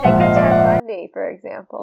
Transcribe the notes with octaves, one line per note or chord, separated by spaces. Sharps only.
A#1 G#2 F3 E5 F#5
D#5 F5
D5 E5
E5 F#5